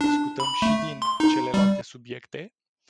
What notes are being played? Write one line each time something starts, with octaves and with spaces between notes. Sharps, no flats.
D4
B5
A3
C6
D#4
G3